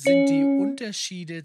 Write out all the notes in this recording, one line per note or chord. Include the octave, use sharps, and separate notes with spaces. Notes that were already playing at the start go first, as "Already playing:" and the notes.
C#4 C#5 C#7